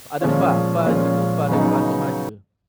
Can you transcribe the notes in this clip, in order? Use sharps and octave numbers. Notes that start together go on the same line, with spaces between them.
A#2 F3 G#3 C#4 F4
A#2 F3 G#3 C#4 F4
C#3 F#3 B3 D#4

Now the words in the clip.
Ada fa, fa situ fa dengan masuk maka.